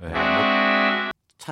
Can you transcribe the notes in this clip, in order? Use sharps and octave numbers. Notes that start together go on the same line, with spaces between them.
G#3 C4 D4 F#4 E5